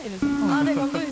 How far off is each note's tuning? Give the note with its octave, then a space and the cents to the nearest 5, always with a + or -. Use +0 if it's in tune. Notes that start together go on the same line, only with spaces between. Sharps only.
C#4 +35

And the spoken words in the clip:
이래서 아네 감독님